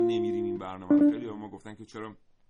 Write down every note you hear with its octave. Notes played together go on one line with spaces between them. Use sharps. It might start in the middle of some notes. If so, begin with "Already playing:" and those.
Already playing: F4
D4
D4